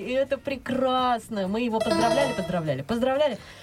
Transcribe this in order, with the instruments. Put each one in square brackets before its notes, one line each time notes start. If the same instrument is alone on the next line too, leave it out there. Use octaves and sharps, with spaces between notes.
[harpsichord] E5
E4
A#4
E5
E5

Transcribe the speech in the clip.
И это прекрасно. Мы его поздравляли, поздравляли, поздравляли.